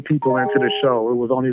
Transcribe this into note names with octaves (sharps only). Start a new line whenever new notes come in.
A#5
D#5
G5
G#4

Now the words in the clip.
people into the show. It was only